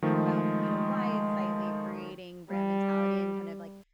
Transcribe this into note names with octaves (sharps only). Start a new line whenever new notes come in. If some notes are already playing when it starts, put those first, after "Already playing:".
D#3 F3 G#3 A3
G3